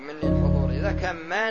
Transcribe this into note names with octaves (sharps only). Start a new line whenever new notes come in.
G#1 F2 C#3 F3 D#4 C#5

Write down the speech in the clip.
مني الحضور. إذا كان ما